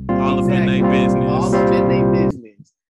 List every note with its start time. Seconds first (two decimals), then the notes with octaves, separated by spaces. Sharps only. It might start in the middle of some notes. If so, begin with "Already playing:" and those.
Already playing: C2
0.09 A#2 G3 C4 F4
0.44 C2
0.80 A#2 G3 C4 F4
1.15 C2
1.51 A#2 G3 C4 F4
1.86 C2